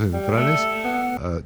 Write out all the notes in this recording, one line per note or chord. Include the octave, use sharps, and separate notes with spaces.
G3
A3
B3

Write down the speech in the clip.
centrales eh,